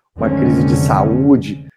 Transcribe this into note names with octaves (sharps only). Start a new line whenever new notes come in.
F1 D3 D#3 G#3 C4 C#4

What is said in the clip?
uma crise de saúde